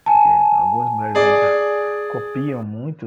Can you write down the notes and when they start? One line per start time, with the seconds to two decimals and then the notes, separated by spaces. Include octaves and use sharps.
0.06 G#5 A5
1.15 G#4 D5